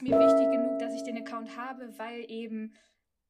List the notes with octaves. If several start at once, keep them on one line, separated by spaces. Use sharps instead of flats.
C#4 A#4 E5